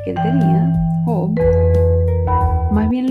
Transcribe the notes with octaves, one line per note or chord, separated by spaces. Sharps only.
E3 G5
F2 B4
D#2 B5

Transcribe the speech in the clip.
que él tenía, Job, más bien